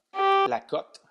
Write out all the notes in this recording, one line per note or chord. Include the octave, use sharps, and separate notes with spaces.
G4